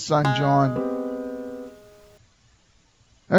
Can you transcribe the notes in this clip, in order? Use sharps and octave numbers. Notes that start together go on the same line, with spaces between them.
G#3
B3 C4 G4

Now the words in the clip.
son John. Now